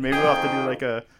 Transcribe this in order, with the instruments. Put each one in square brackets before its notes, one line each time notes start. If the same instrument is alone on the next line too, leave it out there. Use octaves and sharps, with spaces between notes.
[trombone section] F2 D#3 [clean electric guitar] G#4 [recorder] G5